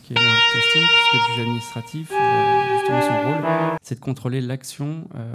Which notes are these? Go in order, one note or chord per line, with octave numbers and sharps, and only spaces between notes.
A#4
G4 G#5
D4
D#3 E3